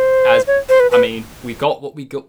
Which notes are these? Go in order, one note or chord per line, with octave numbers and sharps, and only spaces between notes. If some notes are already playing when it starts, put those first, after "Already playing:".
Already playing: C5
C#5
C5
B4
B4